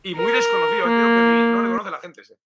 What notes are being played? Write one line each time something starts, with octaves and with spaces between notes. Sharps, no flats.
A#4
A#3